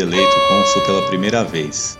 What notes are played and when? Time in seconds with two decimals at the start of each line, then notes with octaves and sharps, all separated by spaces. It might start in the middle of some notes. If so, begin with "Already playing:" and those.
0.14 C#5